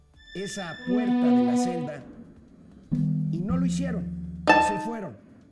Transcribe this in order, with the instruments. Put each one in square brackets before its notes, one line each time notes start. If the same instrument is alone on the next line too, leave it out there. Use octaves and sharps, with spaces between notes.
[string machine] A6
B3
[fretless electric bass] D#3 G3 B3
D#2 F3
[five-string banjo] D#4 A5